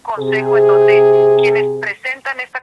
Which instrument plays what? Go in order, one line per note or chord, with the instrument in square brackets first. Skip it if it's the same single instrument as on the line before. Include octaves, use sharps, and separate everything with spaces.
[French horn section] C3 G#4